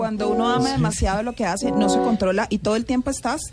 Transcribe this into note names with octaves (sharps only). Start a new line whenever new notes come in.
A#3 C#4 F#4
F#3 C#4 F#4 B4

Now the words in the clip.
Cuando uno ama demasiado lo que hace, no se controla y todo el tiempo estás